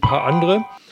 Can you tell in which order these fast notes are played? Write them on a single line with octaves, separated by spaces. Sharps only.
B5 C6 D#6 F#5 G5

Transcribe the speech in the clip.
paar andere.